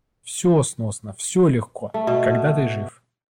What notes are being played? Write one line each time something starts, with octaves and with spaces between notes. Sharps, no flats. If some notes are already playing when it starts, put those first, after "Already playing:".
A3
B2